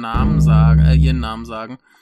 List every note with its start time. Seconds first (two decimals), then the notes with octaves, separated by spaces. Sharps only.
0.14 C#2 D#3